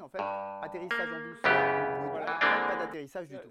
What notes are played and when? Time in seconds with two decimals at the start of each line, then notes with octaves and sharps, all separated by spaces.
0.19 G2
0.91 A#3
1.44 C#2 F#2 C#3 E3 B3 G4
2.27 E3
2.41 D3 E3 G#3 A#3 C4 D4